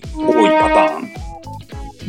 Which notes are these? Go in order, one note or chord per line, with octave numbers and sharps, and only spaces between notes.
D#4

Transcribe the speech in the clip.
多いパターン。